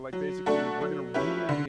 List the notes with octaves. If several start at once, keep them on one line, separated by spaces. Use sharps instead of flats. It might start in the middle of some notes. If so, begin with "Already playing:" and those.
F#3
A3 D4 F#4 A4
F#3
C#4 E4 G4 B4
D3